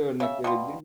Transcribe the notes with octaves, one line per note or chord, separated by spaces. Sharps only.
C#3 E5
B2 G3 F4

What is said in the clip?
örnek verebilirim.